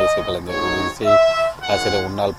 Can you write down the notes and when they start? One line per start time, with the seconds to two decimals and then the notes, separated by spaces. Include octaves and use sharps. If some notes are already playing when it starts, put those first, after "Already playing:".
Already playing: D#5
0.48 G#2 F#3 A3 D#4 C#5
1.05 E5
1.63 F#1 F#2 D#3 G#3 F#5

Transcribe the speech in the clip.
இசைக்கலைஞர். ஒரு இசை ஆசிரியர் உன்னால்